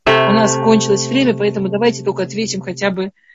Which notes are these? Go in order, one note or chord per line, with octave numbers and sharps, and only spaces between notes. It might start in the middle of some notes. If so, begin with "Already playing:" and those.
C3 A3 E5